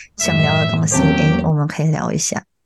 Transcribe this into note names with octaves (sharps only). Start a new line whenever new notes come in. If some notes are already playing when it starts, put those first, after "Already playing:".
F#2 A2 G#3 E5
E2 D#3 F#3 A#3 C4 C#4 G4